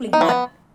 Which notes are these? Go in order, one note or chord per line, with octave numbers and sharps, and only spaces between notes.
D#4
E3
B3